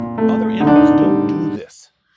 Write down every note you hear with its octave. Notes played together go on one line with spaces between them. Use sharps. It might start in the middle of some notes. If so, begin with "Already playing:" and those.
Already playing: A#2
A3
D3 D#4
D4
D#4
G3